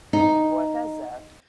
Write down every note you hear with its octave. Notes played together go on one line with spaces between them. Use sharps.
D#4